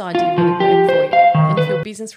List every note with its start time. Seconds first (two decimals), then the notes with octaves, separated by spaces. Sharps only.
0.15 F4
0.38 F3
0.60 G4
0.89 C5
1.13 F5
1.35 D#3
1.57 B4